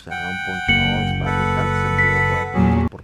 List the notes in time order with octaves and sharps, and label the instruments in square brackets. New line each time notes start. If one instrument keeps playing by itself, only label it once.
[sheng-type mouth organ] F#5 G5
[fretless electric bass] F#1 A#3 [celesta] C#7 F#7
[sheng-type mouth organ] A4 B4 F#5
[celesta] B6
[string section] E2 A#2 F#3 [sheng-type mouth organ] C#4 G#4